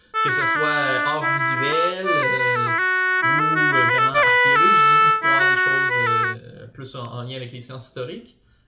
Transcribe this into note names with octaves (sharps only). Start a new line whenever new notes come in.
A4
F#4
E4
D4
E4
E4
E4
A4
D5
B4
B4
A4
E4
F#4
E4
A4
F#4
E4
B4
A4
D5
B4
A4
E4
F#4
F#4
B4
A4
F#4